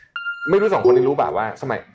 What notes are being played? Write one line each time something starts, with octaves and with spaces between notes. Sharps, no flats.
F6
F#4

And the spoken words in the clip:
ไม่รู้สองคนนี้รู้ป่าว่า สมัย